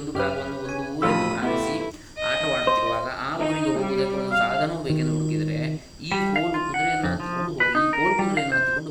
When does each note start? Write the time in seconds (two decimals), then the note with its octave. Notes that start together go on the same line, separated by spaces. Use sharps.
0.15 F#2 G4 B4 F6
0.65 C#5 G#5
1.02 A1 F3 F4 A4 B5 D#6 E6
1.42 A3 B3 E4 G4
2.18 D#5
2.67 C5
3.39 D#4
3.79 G3
4.31 F5
4.90 D#3
6.12 G3
6.36 F5
6.54 F4
6.74 F#5
7.03 F2
7.20 F3
7.60 B4
7.75 D#4
7.93 A#4
8.19 G3
8.37 F5
8.52 C5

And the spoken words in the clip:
ಒಂದು ಭಾಗವನ್ನು ಒಂದು ಊರೆಂದು ಭಾವಿಸಿ ಆಟವಾಡುತ್ತಿರುವಾಗ ಆ ಊರಿಗೆ ಹೋಗುವುದಕ್ಕೆ ಒಂದು ಸಾಧನವೂ ಬೇಕೆಂದು ಹುಡುಕಿದರೆ, ಈ ಕೋಲು ಕುದುರೆಯನ್ನು ಹತ್ತಿಕೊಂಡು ಹೋಗಿ, ಈ ಕೋಲು ಕುದುರೆಯನ್ನು ಹತ್ತಿಕೊಂಡು